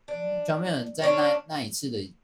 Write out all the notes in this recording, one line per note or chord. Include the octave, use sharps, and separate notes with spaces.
D4
C#4 D4 C#5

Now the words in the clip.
John Mayer 在那那一次的